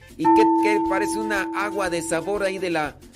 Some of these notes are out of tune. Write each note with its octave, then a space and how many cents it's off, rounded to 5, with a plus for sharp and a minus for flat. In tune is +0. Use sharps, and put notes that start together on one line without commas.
E4 +0 A5 +20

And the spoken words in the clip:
¿Y qué, qué parece una agua de sabor ahí de la